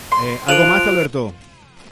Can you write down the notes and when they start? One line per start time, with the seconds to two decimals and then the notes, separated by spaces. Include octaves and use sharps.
0.12 C6
0.48 F3 F4 F#6 D7 F7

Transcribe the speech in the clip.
Eh, ¿Algo más, Alberto?